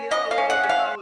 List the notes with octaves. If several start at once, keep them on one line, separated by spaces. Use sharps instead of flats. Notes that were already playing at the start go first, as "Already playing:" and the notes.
Already playing: C#4
F3 D#5
F5
C#4
F#5
C#4
F5